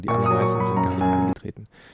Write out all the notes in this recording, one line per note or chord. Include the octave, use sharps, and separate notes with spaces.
A#2 C#6
F#3 D#6
C#6
F#3
B5
F#2 A#5
F#2 G#5